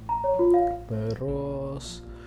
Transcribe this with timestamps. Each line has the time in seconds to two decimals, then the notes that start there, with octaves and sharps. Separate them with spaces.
0.09 A#5
0.24 C#5
0.39 F4
0.54 F5